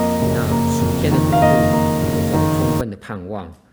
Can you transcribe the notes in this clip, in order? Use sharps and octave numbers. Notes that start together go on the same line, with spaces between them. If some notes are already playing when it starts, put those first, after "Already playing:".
Already playing: F2 A#3 D#5
F#1
A#3
F2
D#3
F5
A#3 D#5
A#3
F#1
D#3